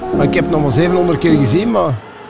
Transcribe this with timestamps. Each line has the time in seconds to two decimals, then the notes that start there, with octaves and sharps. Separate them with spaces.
0.01 F#4
0.13 C#2 C#3 F3 F4
0.71 F#4
0.85 G#4
1.29 G#2 D#3 G#4